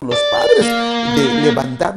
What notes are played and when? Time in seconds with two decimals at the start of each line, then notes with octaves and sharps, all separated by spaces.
0.12 D5
0.61 A#3